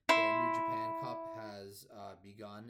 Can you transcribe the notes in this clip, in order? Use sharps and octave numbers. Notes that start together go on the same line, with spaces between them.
E4 C6